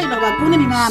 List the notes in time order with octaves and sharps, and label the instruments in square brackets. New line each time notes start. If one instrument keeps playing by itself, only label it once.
[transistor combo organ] A4 [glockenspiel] D6 E6 B6
[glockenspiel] B5 G#6 C#7
[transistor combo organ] F#2 C#3
[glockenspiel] C#7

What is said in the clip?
Sí. y los vacunen y nada